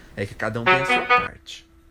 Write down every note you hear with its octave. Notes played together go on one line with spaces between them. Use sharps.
F#3
B3
B3